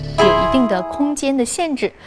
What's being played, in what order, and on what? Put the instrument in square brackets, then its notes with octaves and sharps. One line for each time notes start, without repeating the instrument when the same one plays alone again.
[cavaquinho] E4 G#4 G#5 C6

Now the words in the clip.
有一定的空间的限制。